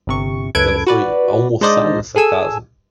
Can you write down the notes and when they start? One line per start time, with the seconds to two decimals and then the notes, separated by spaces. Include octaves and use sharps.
0.07 G1 C3 C#6
0.55 C#2 F#2 A4 B4 G#6 D7
0.87 F#4 B4 D5
1.61 G#3 D4 D#4 C5 D5 D#5
2.16 G#4 A4 G#5 E6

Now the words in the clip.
que ela foi almoçar nessa casa,